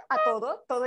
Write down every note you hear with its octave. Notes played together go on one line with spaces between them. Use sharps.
D#5